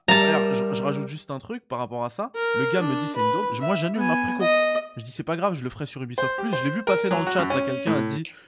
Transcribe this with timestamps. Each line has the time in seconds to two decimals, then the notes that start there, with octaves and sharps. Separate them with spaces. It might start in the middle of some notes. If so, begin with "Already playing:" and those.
0.08 G3 A#4 E5 A5 A#5
2.35 A#4
2.80 D4
3.16 B4
3.61 E5
3.96 B3 G#5
4.40 D#5
6.18 C5
6.38 G4
6.53 C5
6.87 A#4
7.11 F#3
7.27 F#4
7.38 F#2
7.50 C#4
7.87 A2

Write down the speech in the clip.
Ah, je, rajoute juste un truc par rapport à ça. Le gars me dit c'est une daube. Moi, j'annule ma préco. Je dis c'est pas grave, je le ferai sur Ubisoft Plus. Je l'ai vu passer dans le chat là, quelqu'un a dit